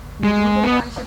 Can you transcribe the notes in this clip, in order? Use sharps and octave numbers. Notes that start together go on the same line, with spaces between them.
G#3
B3